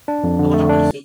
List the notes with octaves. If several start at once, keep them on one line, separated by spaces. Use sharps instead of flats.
D4
F2
D3
A3
D4